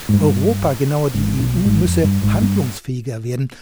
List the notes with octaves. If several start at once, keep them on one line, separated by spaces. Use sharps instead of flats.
G#2
G2
G#1 G#2
B1 B2
G#1 G#2
F2
G2
G#1 G#2
G2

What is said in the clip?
Europa, genauer die EU, müsse handlungsfähiger werden.